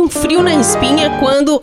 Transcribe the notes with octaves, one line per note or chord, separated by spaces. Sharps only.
D4
D#4
G2 D#3 G3 F4
G4
G#4
D#5
F5
D#2 D3 G3 G5
G#5
G5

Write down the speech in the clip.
um frio na espinha quando